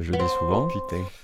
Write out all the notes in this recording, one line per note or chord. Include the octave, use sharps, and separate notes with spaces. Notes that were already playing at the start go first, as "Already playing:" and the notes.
B3
C4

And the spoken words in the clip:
je le dis souvent. Oh, putain.